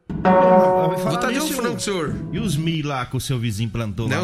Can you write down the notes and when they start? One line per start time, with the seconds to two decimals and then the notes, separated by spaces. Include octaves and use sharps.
0.10 E3
0.25 F#3
2.07 E3
2.37 D#3